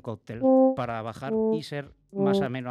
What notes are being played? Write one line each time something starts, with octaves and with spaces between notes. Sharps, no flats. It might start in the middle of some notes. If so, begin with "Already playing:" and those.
C4
A3
G3